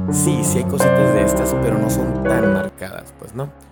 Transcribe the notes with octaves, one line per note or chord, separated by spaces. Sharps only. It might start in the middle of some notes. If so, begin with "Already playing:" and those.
Already playing: F#2
D3
F3
F#2
F#2
C3 C5 D5
D#3
C2
G3
C3
D#3
C2
G3
E3 B4 C#5
G3 B4 C#5